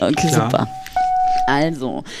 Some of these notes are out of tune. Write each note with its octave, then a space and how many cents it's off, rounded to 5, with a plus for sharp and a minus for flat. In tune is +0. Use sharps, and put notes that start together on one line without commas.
F#5 +40
F#5 +0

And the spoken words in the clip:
Okay, Klar. super. Also,